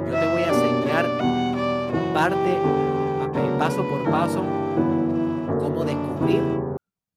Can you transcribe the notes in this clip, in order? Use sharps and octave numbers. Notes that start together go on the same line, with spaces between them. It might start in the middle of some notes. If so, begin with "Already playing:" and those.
Already playing: F#1 F#2 E3
E5
B2 A#3 D4 G4 D5
D5
E2 B2 G3 F#5
D5
F#1 F#2 E3 F#4
G4
E1 E2 D3
D2 C#3 F#3 B3 D4 A#4
B4
G1 G2 E3 A#3 D4 A#4
G4
G1 F#2 E3 B3 E4
E4
F#1 F#2 D3 A#3
D4
E1 E2 C#3 G3 E4